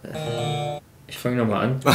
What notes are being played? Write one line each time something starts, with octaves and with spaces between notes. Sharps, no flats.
D#3
A#2
D3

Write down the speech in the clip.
Ich fange nochmal an.